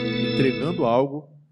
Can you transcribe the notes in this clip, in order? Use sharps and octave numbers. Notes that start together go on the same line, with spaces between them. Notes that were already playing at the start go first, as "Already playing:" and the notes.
Already playing: B2 A3 B3 E4 A4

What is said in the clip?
entregando algo